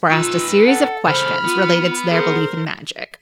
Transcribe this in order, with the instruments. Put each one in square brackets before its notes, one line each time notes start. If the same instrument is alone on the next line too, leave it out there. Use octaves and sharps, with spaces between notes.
[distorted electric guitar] D#4 B4 [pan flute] F4 [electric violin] E6
[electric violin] A4 [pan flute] F#5
[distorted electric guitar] C#3 A4 [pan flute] C5 [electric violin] B5 F6
[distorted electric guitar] B3 [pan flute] F4
[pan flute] G#4 [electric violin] A#4 C5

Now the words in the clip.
were asked a series of questions related to their belief in magic.